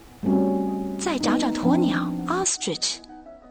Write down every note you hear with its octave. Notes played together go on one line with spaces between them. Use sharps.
G3 A3 C4 C#4 F#4
B3 D#4
F3 C4 D4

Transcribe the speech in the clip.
再找找鸵鸟 Ostrich，